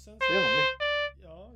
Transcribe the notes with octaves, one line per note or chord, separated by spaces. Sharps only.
C5
D5